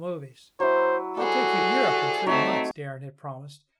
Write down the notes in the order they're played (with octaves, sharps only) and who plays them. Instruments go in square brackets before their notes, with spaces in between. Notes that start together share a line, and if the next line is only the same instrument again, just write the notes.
[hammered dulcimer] F#3 E4 [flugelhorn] C5
[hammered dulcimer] G3 C5 [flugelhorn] F#4 [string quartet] G#4 A4
[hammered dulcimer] F#3 D#4 C#5 [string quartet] A3 C4